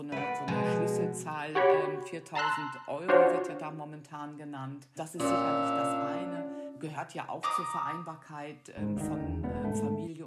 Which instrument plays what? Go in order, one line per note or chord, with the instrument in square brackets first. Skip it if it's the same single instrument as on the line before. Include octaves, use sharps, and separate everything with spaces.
[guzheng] B4 D5 [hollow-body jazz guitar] E5 F#5
[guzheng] B2 G#3 [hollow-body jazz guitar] F3
[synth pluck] F#4 G4 C#5 B5
A5 A#5 C6 E6 F#6
D4 F4 F#4 C5 C#5
[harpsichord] A#2 [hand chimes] C#4 F4 C#5 [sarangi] D4 [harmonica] F5 E6
[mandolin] A#5 D6 D#6
[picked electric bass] G#2
D2 D#3
E2
E1 D2 B3
G#2 A3